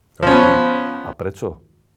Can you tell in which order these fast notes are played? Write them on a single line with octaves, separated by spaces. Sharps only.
F3 C#4 B3